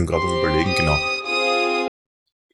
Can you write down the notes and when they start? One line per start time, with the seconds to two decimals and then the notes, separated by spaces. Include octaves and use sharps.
0.13 C4 G4 C6
0.68 D#6
1.23 C4 F4 G#4 D#6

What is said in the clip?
nur gerade am überlegen, genau.